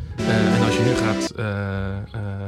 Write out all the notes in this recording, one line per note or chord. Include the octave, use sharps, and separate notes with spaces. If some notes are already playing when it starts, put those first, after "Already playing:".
A2 F#3 A3 E4 G4
G3 D4 F#4 B4
G3 C4 E4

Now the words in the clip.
Uh, en als je nu gaat uh, uh,